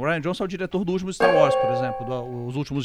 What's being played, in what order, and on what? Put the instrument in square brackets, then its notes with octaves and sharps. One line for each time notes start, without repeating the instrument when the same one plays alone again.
[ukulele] C5 C#5 G5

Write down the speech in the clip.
O Ryan Johnson é o diretor do último Star Wars, por exemplo, do, os últimos